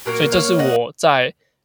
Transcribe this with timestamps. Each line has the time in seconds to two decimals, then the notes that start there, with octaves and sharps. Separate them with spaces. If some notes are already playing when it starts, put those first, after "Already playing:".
0.05 A#2 F#3 A#3 F#4 A#4
0.32 C#5 F5
0.59 D#5 F#5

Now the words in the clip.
所以这是我在